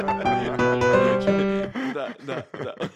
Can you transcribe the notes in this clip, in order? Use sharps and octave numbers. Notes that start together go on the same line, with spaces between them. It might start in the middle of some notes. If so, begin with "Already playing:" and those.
Already playing: G3
A5
B2 G5
B2 B4
B4
G3 C5
G3